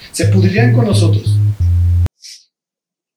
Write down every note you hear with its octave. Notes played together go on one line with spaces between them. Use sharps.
G#2
A#2
G#2
G#2
F2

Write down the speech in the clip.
Se pudrirán con nosotros.